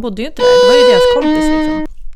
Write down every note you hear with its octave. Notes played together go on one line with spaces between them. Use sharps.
B4
D#4